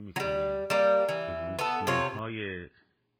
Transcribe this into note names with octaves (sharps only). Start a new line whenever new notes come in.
F#3 G3
G3 A#3
E3
B3 A4
C3 F4 C#5